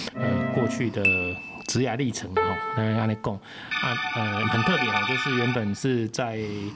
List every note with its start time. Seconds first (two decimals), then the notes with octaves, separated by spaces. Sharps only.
0.15 G#2 C3 A#3 C4 D#5 E5
1.05 E7
2.37 A4
3.71 F#5 A5 D6 D#6